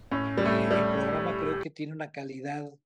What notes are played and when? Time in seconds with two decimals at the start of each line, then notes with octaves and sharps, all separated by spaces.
0.11 A2 C#4
0.37 G3
0.45 A2 A3
0.71 G3